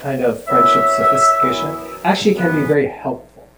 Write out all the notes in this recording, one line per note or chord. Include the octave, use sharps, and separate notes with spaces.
F#2 E3 B3 C#5 E5
F#2 E3 B3
F#2 E3 B3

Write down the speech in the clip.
kind of friendship sophistication actually can be very helpful.